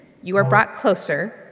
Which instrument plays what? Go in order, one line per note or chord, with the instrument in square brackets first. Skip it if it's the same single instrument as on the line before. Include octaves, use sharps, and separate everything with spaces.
[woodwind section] C3 E3